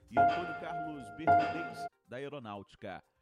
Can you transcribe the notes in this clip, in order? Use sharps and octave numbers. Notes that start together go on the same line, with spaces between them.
F5
F5